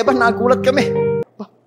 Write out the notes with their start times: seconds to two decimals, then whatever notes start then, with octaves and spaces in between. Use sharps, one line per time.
0.06 G2 G4
0.25 G3
0.42 G2
0.60 D3
0.77 D3 A#4
0.96 D3 A#4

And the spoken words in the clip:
Aba, nagulat kami.